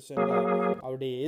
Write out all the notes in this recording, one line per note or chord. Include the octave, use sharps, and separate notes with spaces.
F#3 A#3 G#4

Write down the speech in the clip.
சென்றார். அவருடைய